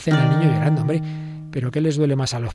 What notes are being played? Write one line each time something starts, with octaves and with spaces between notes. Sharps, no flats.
D#3 D5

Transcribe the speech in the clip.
cena el niño llorando, hombre, pero ¿qué les duele más a los